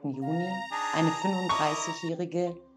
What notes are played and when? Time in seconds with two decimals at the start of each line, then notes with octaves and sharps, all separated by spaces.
0.22 F5 A#5
0.71 D4 D#4 G#4 A5
1.49 E4 D5 D#5 C#6